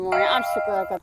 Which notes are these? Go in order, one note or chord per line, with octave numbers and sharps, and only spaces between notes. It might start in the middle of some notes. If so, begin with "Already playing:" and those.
D#5 F5 G5 E6 F6 C7